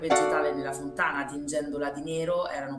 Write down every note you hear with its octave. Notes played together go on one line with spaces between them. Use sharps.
F#4 A4 D5 F5 F#5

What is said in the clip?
vegetale nella fontana tingendola di nero, erano